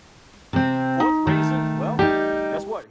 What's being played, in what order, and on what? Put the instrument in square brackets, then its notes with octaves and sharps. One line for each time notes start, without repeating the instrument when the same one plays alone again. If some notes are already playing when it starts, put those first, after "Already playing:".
[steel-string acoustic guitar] C3 C4
[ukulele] D#4
[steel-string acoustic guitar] D#3 A3
[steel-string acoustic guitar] G3 D#4 [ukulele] G4